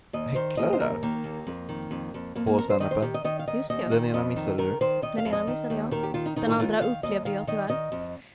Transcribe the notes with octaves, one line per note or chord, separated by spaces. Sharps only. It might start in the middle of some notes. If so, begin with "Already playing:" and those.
D#2 D#5
D#3 C5
D#2 D#5
C5
D#2 A#4
D#3 A#3
D#2
F2
D#3
F2
F2
F2 A#3
A#3
F2 A#4
C5
D#3 D#5
C5
D#3 G4
D#5
D#3 D#5
F5
D#3 D#5
D#2 D#5
D#3
F2 D#5
D#3
D#3 A#4
D#3 C5
D#3 D#5
F5
F2
D#5
D#3
D#2
D#3 A#4
G4
D#3 F4
D#4
D#3 D#4
D#2 F4
D#3 F5
D#2 D#5
D#3 F5
D#3 D#5
D#3 D#5
F2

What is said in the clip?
häcklare där på standupen. Just ja. Den ena missade du. Den ena missade jag. Den Och du- andra upplevde jag tyvärr.